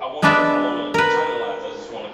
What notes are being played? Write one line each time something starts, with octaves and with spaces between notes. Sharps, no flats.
G#3 B3 D4 B4 D5 E5
A#4 B4